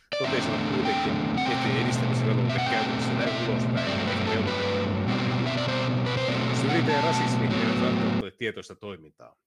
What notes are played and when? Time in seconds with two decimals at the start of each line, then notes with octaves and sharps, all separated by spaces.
0.13 D5
0.24 E2 D3 A3 C4 E5
0.85 G5
1.37 F#5
1.45 B2 A3 C4 G5
2.50 E5
2.58 F#5
2.66 B2 A3 C4 G5
3.21 D5
3.27 E5
3.77 E5
3.87 G2 F#3 A3 C4 D5
4.07 B4
4.27 A4
4.47 B4
5.08 B2 G3 C4
5.47 E5
5.57 D5
5.68 C5
6.06 B4
6.17 C5
6.28 B2 F#3 A3 C4 D5
6.69 F#5
6.90 A5
7.50 A2 F#3 B3